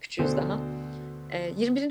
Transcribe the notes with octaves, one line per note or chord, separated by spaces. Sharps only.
D2 B2 D3 A4 C5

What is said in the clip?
küçüğüz daha. E, 21.